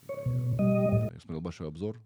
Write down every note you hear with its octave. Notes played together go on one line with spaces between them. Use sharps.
C#5
B2
G3 D#5
A2